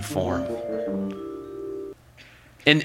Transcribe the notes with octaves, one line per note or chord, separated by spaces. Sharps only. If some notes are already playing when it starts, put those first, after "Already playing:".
Already playing: F5
D3
A#2 D5
C3 E5
E5
A#2
D5
C5
A2
A#4
G2 G4
D4
E4
F4
G4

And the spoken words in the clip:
form. And,